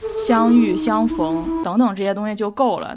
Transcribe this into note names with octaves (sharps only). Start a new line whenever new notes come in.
A4
G#4
A4
G#4
D#4
E4
D#4
E4
D#4
E4
E4